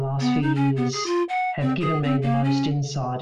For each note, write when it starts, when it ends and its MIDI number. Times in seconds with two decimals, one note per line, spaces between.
0.20 0.39 59
0.42 0.54 63
0.55 0.69 61
0.77 0.88 59
0.93 1.06 68
1.06 1.23 65
1.29 1.51 78
1.61 1.73 60
1.80 1.99 68
2.03 2.16 60
2.22 2.42 58
2.44 2.66 61